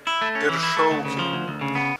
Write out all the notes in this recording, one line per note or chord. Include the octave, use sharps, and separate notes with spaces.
E4
A3
C#4
E3
E4
A3
D2
C#3
F3
D2
D2
C#3
B3